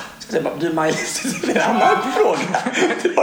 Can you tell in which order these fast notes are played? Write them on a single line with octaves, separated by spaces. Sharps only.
F#5 E6 C#6 C6 G5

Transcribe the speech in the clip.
ska säga, du Maj-Lis, det är en annan fråga.